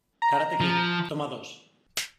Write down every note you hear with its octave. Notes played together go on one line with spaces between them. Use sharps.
A#5
F3